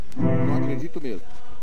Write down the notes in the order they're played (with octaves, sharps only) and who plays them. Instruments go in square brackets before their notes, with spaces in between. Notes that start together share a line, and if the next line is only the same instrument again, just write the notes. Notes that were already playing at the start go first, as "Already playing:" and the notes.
[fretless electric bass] A2 F3 B3 D4 [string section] C3 E3